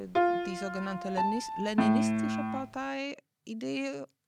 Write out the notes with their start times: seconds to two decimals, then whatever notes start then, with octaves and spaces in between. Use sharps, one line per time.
0.15 F4
1.17 A5
1.78 A2